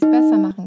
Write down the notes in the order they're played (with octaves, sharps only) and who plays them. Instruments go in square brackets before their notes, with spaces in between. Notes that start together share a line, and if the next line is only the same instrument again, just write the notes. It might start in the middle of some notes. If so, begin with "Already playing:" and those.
[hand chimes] D#4